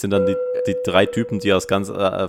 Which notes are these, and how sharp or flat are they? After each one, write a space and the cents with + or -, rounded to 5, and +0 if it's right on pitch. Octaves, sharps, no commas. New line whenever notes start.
B4 +20
B4 -40